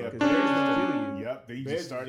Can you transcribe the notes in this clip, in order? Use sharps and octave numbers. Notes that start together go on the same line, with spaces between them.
C#4 D4